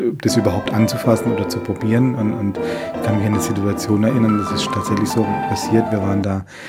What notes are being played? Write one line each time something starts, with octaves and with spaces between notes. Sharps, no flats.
C3 G3 C4 E5
C5
C5
C3 G3 C4 C5
D5
E5
G2 F3 C4 A#4
A4
A#4
G2 F3 C4
G2 F3 C4 A4
G2 F3 C4
F2 E3 A#3 D4 A#4
D5
E5
F2 E3 A#3 D4 C5
D5
A5
F2 E3 A#3 D4 D6
F2 E3 A#3 D4
E2 D3 G3 C4 D6
E6
E2 D3 G3 C4 D6
C6
E2 D3 G3 C4 C6
A5
E2 D3 G3 C4 G5
G5
A5
A#5
E2 E3 A#3 D4 A5
F5
E5
E3 A#3 D4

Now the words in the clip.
das überhaupt anzufassen oder zu probieren. Und, und ich kann mich an eine Situation erinnern, das ist tatsächlich so passiert. Wir waren da